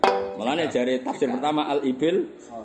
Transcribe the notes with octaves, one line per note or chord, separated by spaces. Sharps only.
G3 B4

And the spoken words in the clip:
Mulane jari tafsir pertama al ibil